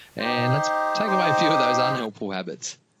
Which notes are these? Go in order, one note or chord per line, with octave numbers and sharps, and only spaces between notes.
D#4 G4 C5
D#4 G4 C5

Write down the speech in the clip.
and let's take away a few of those unhelpful habits.